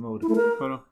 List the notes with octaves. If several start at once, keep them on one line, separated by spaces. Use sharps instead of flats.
E4
A3
A#4